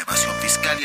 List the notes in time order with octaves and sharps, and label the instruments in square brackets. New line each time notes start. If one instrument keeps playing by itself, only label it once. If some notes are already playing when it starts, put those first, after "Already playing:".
[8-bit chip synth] A#1 D5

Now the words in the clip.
evasión fiscal y